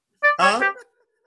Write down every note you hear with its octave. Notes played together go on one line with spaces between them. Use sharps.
D5
C#5
G4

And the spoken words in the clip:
Huh?